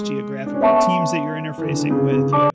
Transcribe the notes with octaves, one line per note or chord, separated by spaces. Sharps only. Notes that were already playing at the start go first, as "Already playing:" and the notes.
Already playing: G#3
D4
C#4
B3 C#5 E5 A5 C#6
E3
D3
D3
C#3
C#3
D3 D5 A5 D6